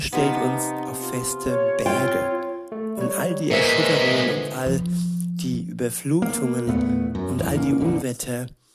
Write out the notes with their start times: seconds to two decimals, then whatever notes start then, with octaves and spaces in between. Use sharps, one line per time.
0.13 C3 F3 B3 D#4
1.00 F4
1.47 C#5
1.86 C4 F4 C#5 G5
2.72 A3
2.97 G3 C#5
3.51 A#2 G#3 A#3 B4 C5 E5
4.24 D3
4.66 F3
6.22 A#3
6.67 E2 A#2 A3 B3
7.15 F#2
7.38 G#1 E2
7.55 F1 A#3 C#4
7.80 E1 A1 F2 D3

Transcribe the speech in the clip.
stellt uns auf feste Berge und all die Erschütterungen und all die Überflutungen und all die Unwetter